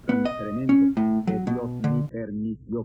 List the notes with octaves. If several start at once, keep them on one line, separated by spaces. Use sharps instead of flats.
B3
D#5
C#4
A2
F#3
B2
D3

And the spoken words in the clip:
tan tremendo que Dios ni permitió